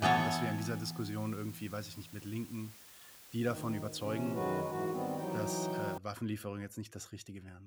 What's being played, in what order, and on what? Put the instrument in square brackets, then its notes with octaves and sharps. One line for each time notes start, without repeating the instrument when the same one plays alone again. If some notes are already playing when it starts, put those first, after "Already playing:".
[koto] E3 B3 A4 C#5
[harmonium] D2 D#3
C3 E3 C#4
F#2 D#3 F#3 G#3 F#4 B4
G#2 E3 F#4
D#3 G3 B3 C4
E3 F#3 D#4 G5